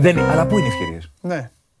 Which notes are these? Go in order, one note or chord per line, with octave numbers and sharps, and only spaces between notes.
C2 B3 C4 A#4
B5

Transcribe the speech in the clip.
Δεν... Αλλά πού είναι οι ευκαιρίες; Ναι,